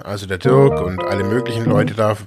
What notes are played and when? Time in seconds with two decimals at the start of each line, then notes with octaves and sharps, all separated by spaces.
0.45 C#3 G3 A#3
0.69 D#2 D#5 D6
0.98 F3 B5 D#6
1.19 A#2
1.67 D3 D#3 B3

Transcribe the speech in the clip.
also der Dirk und alle möglichen Leute da,